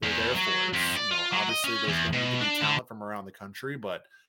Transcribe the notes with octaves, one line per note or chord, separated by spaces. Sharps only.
E2
F#3
F2
D5
F4
F#3
D#5
C#4
E2
B2
D4
D3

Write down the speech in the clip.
they're there for. Is you know obviously there's going to be talent from around the country, but